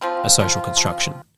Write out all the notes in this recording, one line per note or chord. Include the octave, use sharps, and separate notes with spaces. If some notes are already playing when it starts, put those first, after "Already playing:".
F3 C4 F4
F3 C4 F4
F3 C4 F4